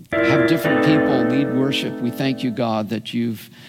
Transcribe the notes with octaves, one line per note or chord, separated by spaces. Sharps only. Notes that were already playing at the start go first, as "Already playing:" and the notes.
E4 F4 A#4 D5 E5
A3 C4 D#4 A4 B4 D5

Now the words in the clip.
have different people lead worship, we thank you, God, that you've